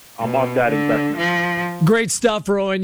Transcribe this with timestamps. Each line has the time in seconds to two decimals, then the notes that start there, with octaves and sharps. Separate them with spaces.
0.22 B2
0.69 D3
1.17 F3